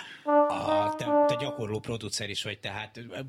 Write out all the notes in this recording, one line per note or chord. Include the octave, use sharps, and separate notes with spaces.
D4
D#4
D4